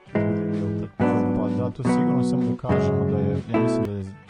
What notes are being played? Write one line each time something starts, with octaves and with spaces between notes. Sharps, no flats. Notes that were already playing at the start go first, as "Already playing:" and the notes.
G#2 E3 G#3
G#2 F#3 B3 D4
B2 F#3 B3
F#2 C#3 G#3
B2 A3 E4